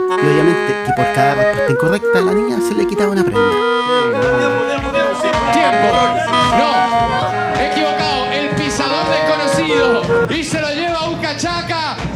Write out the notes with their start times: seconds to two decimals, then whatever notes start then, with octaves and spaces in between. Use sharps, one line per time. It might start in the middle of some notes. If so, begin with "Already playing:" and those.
Already playing: F#4
0.10 F#3
0.17 G#3
0.87 F#5
0.97 G#3 F5
1.16 F5
1.37 D#5
1.57 C#5
1.67 A#4
1.76 A#3 B4
2.02 A#4
2.20 F#4
2.29 G#4
2.55 F4
2.75 F4
2.95 G#4
3.15 F4
3.34 B3 A#4
3.51 G#4
3.61 A#4
3.88 B4
4.00 A#4
4.13 C#4 B4 C#5
4.31 C#4
4.82 C#4
4.93 B3 C#5
5.20 B3 D#5
5.33 A#3
5.46 F5
5.62 F#3
5.72 G#3
5.92 B3
6.27 A#3
6.32 B3
6.51 A#3 F5
6.71 F#5
6.91 F5
7.12 F#5
7.21 F#3
7.31 G#3
8.78 C#3
8.89 D#3
9.06 C#5
9.16 D#5
9.42 C#5
9.60 D#3
9.68 F3 A#4
10.08 F#3 A#4